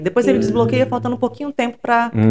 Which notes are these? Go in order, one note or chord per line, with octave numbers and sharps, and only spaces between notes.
G3
A2
A#2
A2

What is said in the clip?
Depois ele desbloqueia faltando um pouquinho tempo para uhum.